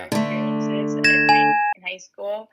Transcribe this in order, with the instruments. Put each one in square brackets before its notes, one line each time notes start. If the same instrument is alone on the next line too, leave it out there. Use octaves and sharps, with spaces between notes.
[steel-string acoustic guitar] D3 A3
[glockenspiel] G#6 A#6 E7
G#5